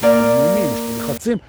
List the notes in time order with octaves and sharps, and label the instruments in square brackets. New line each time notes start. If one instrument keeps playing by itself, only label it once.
[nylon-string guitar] A#3 D5 F5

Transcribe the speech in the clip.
יש פה איומים, יש פה לחצים.